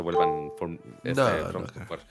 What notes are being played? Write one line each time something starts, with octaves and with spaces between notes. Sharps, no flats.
A4 G5 C6